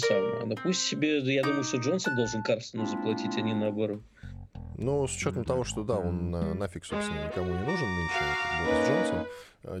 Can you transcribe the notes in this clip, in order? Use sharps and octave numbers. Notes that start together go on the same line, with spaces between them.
A#4 D5
C4
D#4 D6 G6
A5 F#6
G#3 A#3 C4 D4 E4 F4
F#1
E1
F1
F#2
E2
G#1
F#2
G3
G#3
F#4
A#5 D6
F#4 F5
A#3 C#4 D#4 B4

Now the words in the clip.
самое. Но пусть себе, я думаю, что Джонсон должен Карсону заплатить, а не наоборот. Ну, с учетом того, что, да, он нафиг, собственно, никому не нужен нынче, этот Борис Джонсон, э,